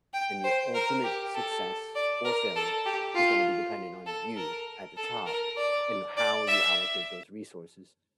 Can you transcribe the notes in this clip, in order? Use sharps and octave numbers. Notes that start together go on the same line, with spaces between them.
G5
C5
A#4
G4
A4
D5
A#4
A4
G4
F4
A4
A#4
A4
A#4
D5
D5
E5